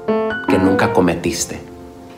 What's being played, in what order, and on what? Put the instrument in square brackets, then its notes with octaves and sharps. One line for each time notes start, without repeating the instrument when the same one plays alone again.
[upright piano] A3
F#6
F#2
B3
A#4